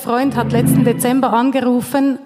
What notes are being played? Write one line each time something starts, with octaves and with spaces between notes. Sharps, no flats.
F2 C#3 E3 A3 C4 G#4 G#5
B4 B5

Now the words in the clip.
Freund hat letzten Dezember angerufen